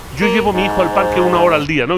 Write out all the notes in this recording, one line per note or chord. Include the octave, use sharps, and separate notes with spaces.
A#3
G#2
C5